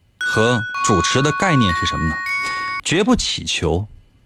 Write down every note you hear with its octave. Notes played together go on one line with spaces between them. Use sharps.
F#6
C#6
A#6
C#7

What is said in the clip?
和主持的概念是什么呢？绝不乞求，